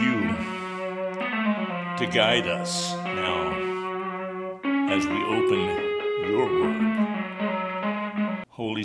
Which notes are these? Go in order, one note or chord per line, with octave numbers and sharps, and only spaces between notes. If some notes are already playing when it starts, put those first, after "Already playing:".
Already playing: A3
F#3
B3
A3
G#3
F#3
F3
F#3
F#3
F#3
C#4
D4
F4
F#4
G#4
G#4
G#4
G#4
F#4
A3
A3
G#3
F#3
G#3
F#3
G#3
G#3
F#3